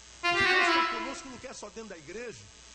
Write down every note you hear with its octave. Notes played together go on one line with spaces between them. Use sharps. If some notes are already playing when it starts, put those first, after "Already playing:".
F4
G4
F#4
F4
E4